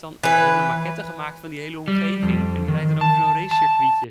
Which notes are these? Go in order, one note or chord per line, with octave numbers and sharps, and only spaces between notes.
E3 B4
G3
F2
D#3
A5
A5